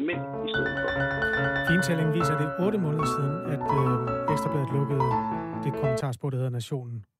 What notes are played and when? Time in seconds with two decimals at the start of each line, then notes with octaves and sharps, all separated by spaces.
0.13 C#3
0.33 A3
0.54 C#3 F#6
0.66 A6
0.75 C#4 F#6
0.88 A6
0.96 C#3 F#6
1.11 A6
1.17 A3 F#6
1.33 C#3 A6
1.44 F#6
1.56 C#4 A6
1.67 F#6
1.79 C#3
2.00 A3
2.20 C#3 E6
2.41 C#4
2.62 B2
2.82 A3
2.99 C#6
3.03 B2 E6
3.24 C#4
3.45 B2
3.61 A5
3.66 A3 B5
3.78 C#6
3.86 B2 E6
4.07 C#4 E6
4.28 A2 B5
4.49 E3
4.70 A2
4.90 A3
5.00 B5
5.11 A2 A5
5.32 E3
5.53 A2
5.74 A3
5.84 E5